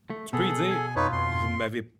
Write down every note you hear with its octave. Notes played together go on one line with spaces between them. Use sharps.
A3
B2 B3 G#4 A4
G#5
F2 D#4 F4 B4 C#5
F2 C6